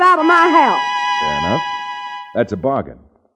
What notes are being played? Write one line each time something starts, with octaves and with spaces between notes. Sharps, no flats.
G#5 B5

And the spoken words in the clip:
out of my house. Fair enough. That's a bargain.